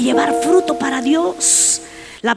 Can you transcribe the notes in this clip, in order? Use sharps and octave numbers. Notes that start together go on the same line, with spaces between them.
E4 A#4 F5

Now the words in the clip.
llevar fruto para Dios. La